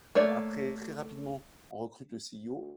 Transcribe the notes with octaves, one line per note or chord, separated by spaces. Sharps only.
A3 A#3 C#5 D5